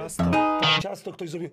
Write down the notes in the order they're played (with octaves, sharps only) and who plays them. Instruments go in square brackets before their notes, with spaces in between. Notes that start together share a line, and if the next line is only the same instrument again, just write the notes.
[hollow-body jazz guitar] F2 [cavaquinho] D5 E5
[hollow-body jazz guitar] D#4 [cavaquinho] G#4 B4
[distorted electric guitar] D#3